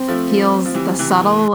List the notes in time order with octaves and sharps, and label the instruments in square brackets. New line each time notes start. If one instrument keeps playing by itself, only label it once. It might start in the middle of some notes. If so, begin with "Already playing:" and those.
Already playing: [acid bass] C4
[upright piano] F3 A3
F3
E3 G3
C3 E3
[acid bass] A#3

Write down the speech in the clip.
feels the subtle